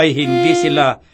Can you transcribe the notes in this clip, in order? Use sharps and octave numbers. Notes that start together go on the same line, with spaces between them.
F4